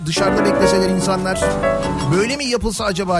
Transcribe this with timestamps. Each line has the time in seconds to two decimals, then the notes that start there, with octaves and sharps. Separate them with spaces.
0.16 E2 C#3 G3 D4 F#4
0.27 B3 D4
0.37 C#4 E4
0.48 C#5
0.56 D5
0.58 A#2 G3 A#4 C#5
1.00 G2 D3 F#3
1.34 E5
1.42 E2 D3 G3 B4 D5
1.63 C#5 E5
1.84 F#2 D3 F#3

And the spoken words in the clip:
dışarıda bekleseler insanlar. Böyle mi yapılsa acaba?